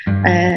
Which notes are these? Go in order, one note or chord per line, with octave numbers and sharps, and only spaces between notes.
G2